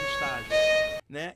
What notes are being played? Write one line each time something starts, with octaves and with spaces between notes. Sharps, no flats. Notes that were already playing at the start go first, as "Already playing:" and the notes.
Already playing: C#5
D#5